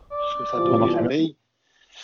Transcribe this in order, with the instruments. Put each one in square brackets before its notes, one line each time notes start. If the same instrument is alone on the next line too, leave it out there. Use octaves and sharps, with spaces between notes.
[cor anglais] D5
[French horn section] E3 F3 G3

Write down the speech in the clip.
ce que ça donnait la veille.